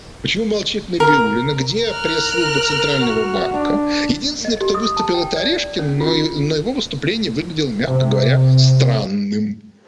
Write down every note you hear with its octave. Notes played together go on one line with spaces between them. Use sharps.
A#4
A#4 F6 F#6
F#4
D4
D#5
G4
D#6
A5
G5
D5
C#4
F4
C3